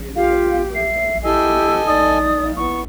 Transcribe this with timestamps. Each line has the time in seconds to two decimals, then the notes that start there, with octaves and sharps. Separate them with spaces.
0.16 F4 G4 F5
0.75 E5 C7
1.24 E4 G4 A4 D#5 G#5 E6
1.87 D#4 D5 D#6
2.57 B3 E4 C#6